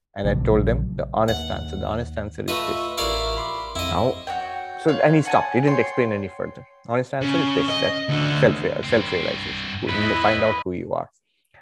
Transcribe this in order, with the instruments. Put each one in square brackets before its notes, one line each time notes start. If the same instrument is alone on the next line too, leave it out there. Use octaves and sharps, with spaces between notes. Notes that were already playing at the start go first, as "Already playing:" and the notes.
[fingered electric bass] A#1 C#3 F#3 A3
[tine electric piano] D#2 [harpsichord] F#5
[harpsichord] A3 B4 D#5 [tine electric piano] F4 C#6 E6
[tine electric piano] A1 A#4 C#6 [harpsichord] E4 D5 F5
[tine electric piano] B5 C6 D6
[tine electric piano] F2 [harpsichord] E4 D#5
[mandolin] F#4 C#5 G5
C#5 F5 C6 F#6
F#5 G#5 A5
C#5 G5 C6
[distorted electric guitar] C#3
D#5
D2 D3
G2 C4
[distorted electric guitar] E2 [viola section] E4 D#5 [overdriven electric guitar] B4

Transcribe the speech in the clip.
And I told them the honest answer. The honest answer is this. Now, so, and he stopped. He didn't explain any further. Honest answer is this that self self realization, find out who you are.